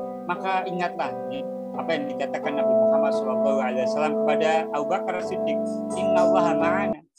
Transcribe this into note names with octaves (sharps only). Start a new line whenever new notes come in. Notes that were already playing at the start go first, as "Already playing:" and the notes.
Already playing: C3 G3 B3
C3 G3 B3
C3 G3 B3
C3 G3 B3
A3 E4 A4
A3 E4 A4
A3 E4 A4
A3 E4 A4
G2 D3 A3 E4
G2 D3 A3 E4
G2 D3 A3 E4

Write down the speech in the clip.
Maka ingatlah ya, apa yang dikatakan Nabi Muhammad SAW kepada Abu Bakar Siddiq, Inna Allah ma'ana.